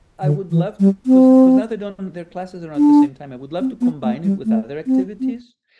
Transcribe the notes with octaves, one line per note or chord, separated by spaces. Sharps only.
D3
E3
G3
C4
D4
C4
B3
A3
G3
A3
C4
C4